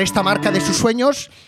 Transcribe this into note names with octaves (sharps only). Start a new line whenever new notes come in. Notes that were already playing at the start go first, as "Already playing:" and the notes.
Already playing: G2
D3
D3 E4